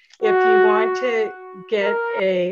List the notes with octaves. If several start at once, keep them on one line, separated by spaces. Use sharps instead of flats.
F#4
A#4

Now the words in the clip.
if you want to get a